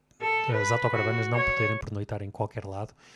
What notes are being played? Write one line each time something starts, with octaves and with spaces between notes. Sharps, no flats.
A4
B4
F#4
C#5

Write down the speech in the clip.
as autocaravanas não poderem pernoitar em qualquer lado